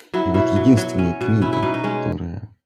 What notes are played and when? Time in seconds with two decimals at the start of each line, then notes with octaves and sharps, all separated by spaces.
0.14 F#3 E4
0.34 B2 E4
0.56 F#3
0.77 F#3
0.99 C#4
1.21 B2
1.41 C#4 E4
1.53 E4
1.63 B2 D#4
1.74 D#4
1.84 G#3 C#4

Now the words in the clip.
И вот единственная книга, которая,